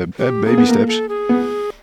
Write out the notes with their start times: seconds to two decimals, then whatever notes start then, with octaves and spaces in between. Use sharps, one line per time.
0.19 G4
0.46 A#3 G#4
0.58 B3
0.67 A#3 A#4
0.87 A4
1.09 G#4
1.29 B3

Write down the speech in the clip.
uh, baby steps.